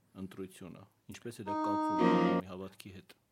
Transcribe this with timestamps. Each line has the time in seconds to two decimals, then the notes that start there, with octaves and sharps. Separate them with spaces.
1.47 D#4
1.96 F#2 F3 A#3